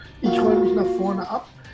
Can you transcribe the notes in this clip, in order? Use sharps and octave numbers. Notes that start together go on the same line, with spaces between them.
A#3 F4 F#4 F5